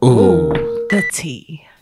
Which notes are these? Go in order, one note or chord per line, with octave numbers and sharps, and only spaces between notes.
A#4
B6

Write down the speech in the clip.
Ooh. the tea.